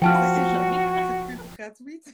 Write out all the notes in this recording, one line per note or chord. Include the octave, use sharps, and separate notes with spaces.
F3 F4 F#4 G5 A5 F6